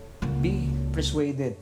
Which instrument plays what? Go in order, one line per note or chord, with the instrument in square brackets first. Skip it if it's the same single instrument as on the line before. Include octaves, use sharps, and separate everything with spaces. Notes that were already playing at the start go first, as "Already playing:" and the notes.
[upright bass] C#2 A#3